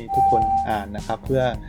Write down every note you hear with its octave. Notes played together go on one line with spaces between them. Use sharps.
G5